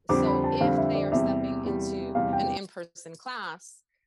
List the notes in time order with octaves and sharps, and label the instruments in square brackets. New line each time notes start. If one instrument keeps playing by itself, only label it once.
[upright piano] F2 D3 G3 C4 [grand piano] D6
[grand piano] B5
A5
[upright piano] F2 D3 G3 C4 [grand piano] F5
[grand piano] E5
D5
[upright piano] E2 C3 G3 [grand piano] E5
[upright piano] E2 C3 G3
[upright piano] E2 C3 G3 [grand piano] F5
[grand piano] G5